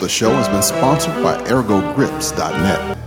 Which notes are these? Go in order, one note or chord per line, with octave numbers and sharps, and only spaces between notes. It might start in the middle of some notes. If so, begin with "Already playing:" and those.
G3 C5 E5
E3 E5
B3 G4
D4
D#3
G3 A#4 F#5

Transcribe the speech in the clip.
the show has been sponsored by ErgoGrips.net.